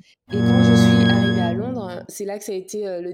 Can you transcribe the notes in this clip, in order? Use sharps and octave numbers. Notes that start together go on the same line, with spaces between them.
F#2 A#2 G#6